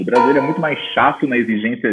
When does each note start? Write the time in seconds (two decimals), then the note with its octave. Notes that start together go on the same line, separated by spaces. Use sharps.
0.15 A#4 B4 F5 A5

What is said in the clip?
o brasileiro é muito mais chato na exigência